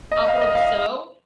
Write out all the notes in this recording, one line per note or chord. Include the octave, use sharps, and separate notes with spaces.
D#5
F5
D#5
F5